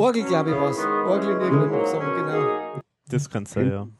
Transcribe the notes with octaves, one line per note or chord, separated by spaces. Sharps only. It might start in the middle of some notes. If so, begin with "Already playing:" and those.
B2 F#3 C#4
F#2 C#3 E3 B3
G#2 D#3 G#3 B3
E3 G#3 C#4
C#3 E3 G#3
G#2 F#3 A#3
B2 F#3 C#4
F#3 A#3 D#4 G#4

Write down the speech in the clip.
Orgel, glaube ich, war es. Orgel in irgendeinem ja. Song, genau. Das kann sein, ja.